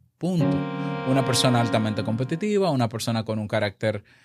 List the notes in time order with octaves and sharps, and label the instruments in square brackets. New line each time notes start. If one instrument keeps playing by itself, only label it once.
[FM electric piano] D3 F#3 C#4 [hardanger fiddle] A#3 C4